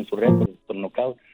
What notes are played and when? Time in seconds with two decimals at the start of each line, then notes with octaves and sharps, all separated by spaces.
0.25 A2 F3 A#3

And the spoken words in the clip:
en su récord por nocaut.